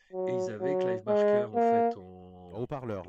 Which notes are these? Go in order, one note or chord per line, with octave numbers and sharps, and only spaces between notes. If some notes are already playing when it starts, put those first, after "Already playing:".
F#3
F#3
G#3
A#3